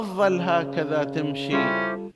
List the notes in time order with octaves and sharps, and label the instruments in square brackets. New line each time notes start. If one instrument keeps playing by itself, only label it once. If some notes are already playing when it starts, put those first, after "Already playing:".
[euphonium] C#3
[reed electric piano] G3 F4 A4 [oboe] C#4 [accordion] E4 G4 C5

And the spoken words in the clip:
تظل هكذا تمشي